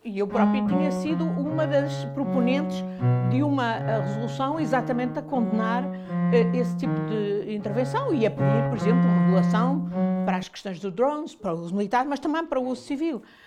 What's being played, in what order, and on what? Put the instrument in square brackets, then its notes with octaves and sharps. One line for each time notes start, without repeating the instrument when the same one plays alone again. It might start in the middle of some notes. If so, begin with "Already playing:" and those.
[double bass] G#3
F#3
F3
C#3
F#3
B2
C#3
D#3
F#3
F3
D#3
C#3
C#3
F3
F#3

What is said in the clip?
E eu própria tinha sido uma das proponentes de uma eh, resolução exatamente a condenar uh, esse tipo de intervenção e a pedir, por exemplo, regulação para as questões dos drones, para o uso militar, mas também para o uso civil.